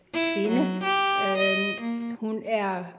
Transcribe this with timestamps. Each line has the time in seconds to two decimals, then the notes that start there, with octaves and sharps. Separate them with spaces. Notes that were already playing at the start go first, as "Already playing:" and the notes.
0.13 E4
0.48 F#3
0.83 G4
1.37 D#5
1.81 A#3